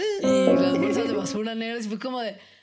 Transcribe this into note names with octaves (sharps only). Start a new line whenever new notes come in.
C4
C#4